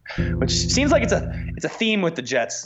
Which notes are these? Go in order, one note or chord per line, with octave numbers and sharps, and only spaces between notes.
A#1 E2 F3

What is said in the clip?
which seems like it's a it's a theme with the Jets.